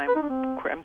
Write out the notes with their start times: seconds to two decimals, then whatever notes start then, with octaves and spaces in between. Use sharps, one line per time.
0.08 B4
0.15 D#4
0.22 D4
0.29 C4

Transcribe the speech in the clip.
I'm I'm